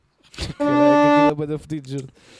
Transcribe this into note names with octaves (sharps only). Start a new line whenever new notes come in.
D4